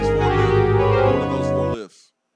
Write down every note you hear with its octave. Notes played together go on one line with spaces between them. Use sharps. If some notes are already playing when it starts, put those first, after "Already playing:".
Already playing: A1 G#2 D#3 G#4 A#4
F#4 G#4
G4
F#4
G4
B4 C#5
A#4 C5
F2 C#3 F#3 B3 D#4 B4 C#5